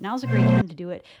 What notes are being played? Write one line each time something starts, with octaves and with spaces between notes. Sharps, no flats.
B2 F#3 A3 C5